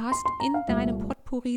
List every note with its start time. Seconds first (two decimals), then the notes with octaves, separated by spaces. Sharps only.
0.12 C6
0.25 C6
0.40 A#5
0.54 F5
0.68 C2 A#2 A3 E5